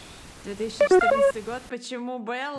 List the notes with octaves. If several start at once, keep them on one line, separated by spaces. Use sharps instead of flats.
D5
F#4
F5
C#5